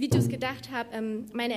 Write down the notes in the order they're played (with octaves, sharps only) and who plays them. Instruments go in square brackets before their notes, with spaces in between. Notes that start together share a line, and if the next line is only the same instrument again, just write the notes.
[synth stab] C2 F#2 A#2